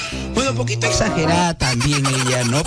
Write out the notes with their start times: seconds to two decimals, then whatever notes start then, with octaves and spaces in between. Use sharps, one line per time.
0.12 C2
0.48 A#2
0.82 F#3 D#5 B5
1.08 C3 D#4 F5
1.24 F#2 B3 D#4 B5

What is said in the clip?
Bueno, un poquito exagerada también ella, ¿no?